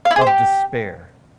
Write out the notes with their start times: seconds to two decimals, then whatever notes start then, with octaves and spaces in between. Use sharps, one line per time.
0.05 F5
0.11 E4
0.16 G#4
0.21 C5
0.27 G4